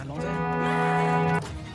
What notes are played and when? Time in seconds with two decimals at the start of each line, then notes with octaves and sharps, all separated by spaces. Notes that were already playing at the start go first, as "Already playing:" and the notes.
0.16 C#3 E3 B3